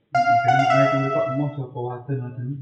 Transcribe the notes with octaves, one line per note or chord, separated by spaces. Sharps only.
F5
F#5
F5
E5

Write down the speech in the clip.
Karena maknanya itu kok mau siapa waktu nanti.